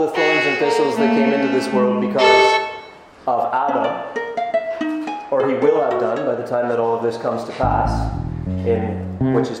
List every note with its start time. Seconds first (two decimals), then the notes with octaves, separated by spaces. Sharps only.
0.15 F#4 G#4
0.62 A#3 A4
0.96 A3 A#3
1.35 C#4
1.71 G#3
2.18 G4 A4 C#6
3.68 C#4
3.84 D5
4.16 A#4
4.37 F5
4.54 E5
4.81 D#4
5.07 G#5
5.40 G#4
5.62 A4
5.91 F#4
6.16 C#5
7.63 G1
7.85 A1
8.12 E1
8.46 F#2
9.21 C3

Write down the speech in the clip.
the thorns and thistles that came into this world because of Adam, or he will have done by the time that all of this comes to pass, in which is